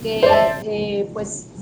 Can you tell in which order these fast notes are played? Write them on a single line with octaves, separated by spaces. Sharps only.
C5 D5 A5 E5